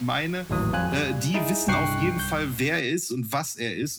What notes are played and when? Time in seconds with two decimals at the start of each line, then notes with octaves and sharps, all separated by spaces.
0.50 G#1 D#2 A2 E3 F#3 D#6
0.73 F2 G3 F4 G#5 F#6
0.92 G3
1.34 D#4 E4 G#4
1.68 C2 G2 G5 C#6 F#6 C7
2.19 G6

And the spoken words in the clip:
meine, Äh, die wissen auf jeden Fall, wer er ist und was er ist.